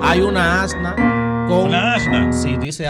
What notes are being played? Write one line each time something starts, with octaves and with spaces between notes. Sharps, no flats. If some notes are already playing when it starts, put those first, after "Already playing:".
Already playing: D#2 C#3 F#3 B3 C#6
G#6
G#6
A#6
A#2 A#3 B6
B6
E2 B2 F#3 A#6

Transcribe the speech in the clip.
hay una asna con... ¿Una asna? Sí, dice Sí.